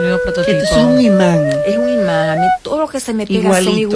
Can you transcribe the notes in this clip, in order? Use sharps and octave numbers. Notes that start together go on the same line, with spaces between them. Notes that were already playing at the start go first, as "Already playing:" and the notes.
Already playing: B4
C5
C#5
D#5
D5
D5
D5
D#5
D5
D#5
F#5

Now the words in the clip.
mismo Que prototipo. tú eres un imán. Es un imán, a mí todo lo que se me pega son Igualito.